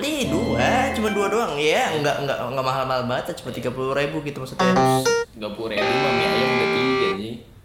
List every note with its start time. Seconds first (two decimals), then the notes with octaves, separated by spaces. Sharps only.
0.24 E2 B2 A3 C#4 E5 C6
0.59 F#4 C5
1.08 F#2 E4 F4 G5
4.60 F#3
4.76 C3
5.06 A#4
5.78 G4 D#5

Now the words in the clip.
Beli dua, cuma dua doang ya, nggak nggak nggak mahal-mahal banget, cuma tiga puluh ribu gitu maksudnya. Buset, 30 ribu mah mie ayam udah tiga sih.